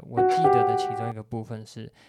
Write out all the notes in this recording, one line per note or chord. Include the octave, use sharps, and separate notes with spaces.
F#4
G4